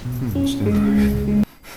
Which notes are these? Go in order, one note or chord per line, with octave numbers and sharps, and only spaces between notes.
B2
C#4
G#3
C#2
G#3